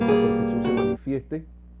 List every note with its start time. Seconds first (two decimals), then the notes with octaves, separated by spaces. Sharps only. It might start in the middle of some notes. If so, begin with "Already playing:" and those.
Already playing: B2 G3 A#3
0.08 G#4
0.64 F#4
0.77 G4